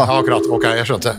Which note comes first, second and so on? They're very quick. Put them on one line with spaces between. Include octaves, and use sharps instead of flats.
E4 G#4 G4